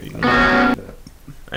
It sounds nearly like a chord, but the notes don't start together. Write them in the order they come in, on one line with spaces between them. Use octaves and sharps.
B3 F#4 C#4